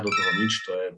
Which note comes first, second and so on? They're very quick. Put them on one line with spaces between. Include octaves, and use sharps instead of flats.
D7 E6 A#6 A6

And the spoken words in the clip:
do toho nič, to je